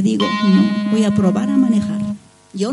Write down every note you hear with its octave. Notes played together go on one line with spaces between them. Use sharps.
G#3 C6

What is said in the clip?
digo, no, voy a probar a manejar. Yo